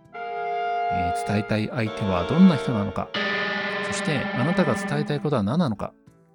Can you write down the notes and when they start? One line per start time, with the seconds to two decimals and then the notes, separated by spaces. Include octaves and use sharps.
0.15 G#3 G#4 A#4 F5
1.86 D#2 D3 E4 A4 A#4 C#5
3.16 G3 G#3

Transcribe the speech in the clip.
えー、伝えたい相手はどんな人なのか、そしてあなたが伝えたいことは何なのか、